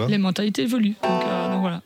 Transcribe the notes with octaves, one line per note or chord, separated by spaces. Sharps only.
F#3 A3 B3 G5 A5